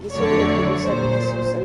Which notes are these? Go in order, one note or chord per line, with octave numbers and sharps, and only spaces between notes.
F2 D3 F#3 A3 C#5 D5
A#2 C5